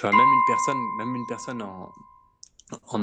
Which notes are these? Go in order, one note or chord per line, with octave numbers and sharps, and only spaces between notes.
B5 C6 C7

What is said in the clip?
vois, même une personne, même une personne en, en